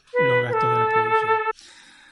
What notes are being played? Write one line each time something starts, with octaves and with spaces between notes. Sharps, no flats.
B4
B4
A4